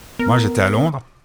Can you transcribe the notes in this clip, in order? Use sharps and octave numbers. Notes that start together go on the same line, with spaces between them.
B3 A#4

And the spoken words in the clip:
Moi, j'étais à Londres.